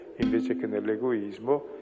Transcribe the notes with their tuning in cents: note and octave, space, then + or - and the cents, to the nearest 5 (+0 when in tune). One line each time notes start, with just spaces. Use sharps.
C4 -25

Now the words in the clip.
invece che nell'egoismo,